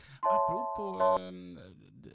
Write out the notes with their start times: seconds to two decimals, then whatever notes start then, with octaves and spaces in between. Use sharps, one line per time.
0.23 C#5 E5 A5 C6
1.00 C#5 E5 A5 C6